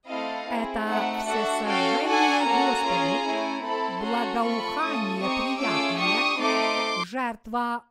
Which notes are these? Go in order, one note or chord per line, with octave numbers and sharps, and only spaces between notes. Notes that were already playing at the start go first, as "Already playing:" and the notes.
A3 C4 E4 A4 D#5 F5
C4 E4 G#4
A3 C4 D#4 E5 F#5
D4 F#4 A4 E5 F#5
C#4 F#4 A4 F5 G5
D4 F#4 A4 F#5 G#5
A#3 C#4 F#4 A4 G#5 A#5
C#4 F4 G#4
A3 C#4 E4
C4 E4 A4 A5 B5
C#4 F#4 A4 A#5 C6
A3 C4 F4 A4 B5 C#6
A3 C#4 F4 A4 C#6 D#6
C4 D#4 G4 C#6 D#6
A3 C#4 F4 G#4 D6 E6
D4 G4 C#6 D#6
A3 C4 D#4 C6 D6